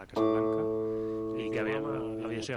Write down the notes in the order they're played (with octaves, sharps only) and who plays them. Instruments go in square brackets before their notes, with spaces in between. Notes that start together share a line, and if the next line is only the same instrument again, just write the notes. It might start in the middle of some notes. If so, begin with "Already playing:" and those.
[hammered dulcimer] A2 D6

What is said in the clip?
la Casa Blanca y, que había, había, sido